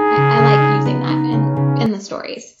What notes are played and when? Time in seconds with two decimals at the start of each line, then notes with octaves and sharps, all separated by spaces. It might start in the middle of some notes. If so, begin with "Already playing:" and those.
Already playing: D#4 G#4
0.16 C#3
0.39 C#3
0.62 D#4
0.85 B3
1.10 D#4
1.32 C#3 C#4
1.56 C#3